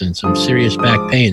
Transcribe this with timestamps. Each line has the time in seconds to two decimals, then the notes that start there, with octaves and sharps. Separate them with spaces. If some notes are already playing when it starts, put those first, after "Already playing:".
0.24 G2 D3 F3 D#6
0.79 G#2 F3 D#6
0.90 D6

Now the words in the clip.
and some serious back pain